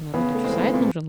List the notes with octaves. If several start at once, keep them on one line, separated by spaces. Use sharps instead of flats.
C#3 B3
A3
E3 G#3 C4
B3
A#2 C4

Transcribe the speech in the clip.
народу что, сайт нужен?